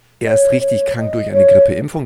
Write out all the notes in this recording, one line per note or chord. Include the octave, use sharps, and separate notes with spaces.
D#5
C#5
C#5
D#5
C#5